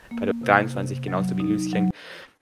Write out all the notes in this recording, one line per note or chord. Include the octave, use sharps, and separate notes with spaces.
A#3
C3
C3
F#3
D#4
F#3